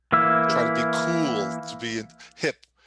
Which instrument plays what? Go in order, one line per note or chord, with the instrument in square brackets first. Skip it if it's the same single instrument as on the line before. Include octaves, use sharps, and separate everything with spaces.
[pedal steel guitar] E3 A#3 E4 E6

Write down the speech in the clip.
try to be cool, to be hip,